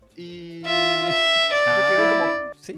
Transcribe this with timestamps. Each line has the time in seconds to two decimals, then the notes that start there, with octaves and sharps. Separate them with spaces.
0.65 F4 E5
1.09 E5
1.53 D5
1.97 E4